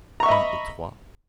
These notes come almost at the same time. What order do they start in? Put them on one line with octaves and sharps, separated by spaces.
A#5 C#6 E5 D#5 B5